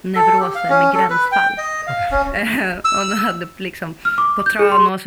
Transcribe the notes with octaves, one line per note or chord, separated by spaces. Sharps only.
A4
G4
F5
C#4
A4
B4
G5
D#5
F5
C#4
E6
F6
D6
G6
G#4
C6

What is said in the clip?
neuroser med gränsfall. Okay. och de hade liksom på Tranås